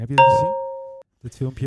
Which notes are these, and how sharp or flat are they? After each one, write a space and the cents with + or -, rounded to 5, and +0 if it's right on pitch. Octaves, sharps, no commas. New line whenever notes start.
C5 +45 A#5 +0